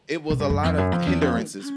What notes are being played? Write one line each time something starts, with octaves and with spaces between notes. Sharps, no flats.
B2
G2
F#2
F2
F#2
F2
E2
F2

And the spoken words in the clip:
it was a lot of I can't hear you. hindrances,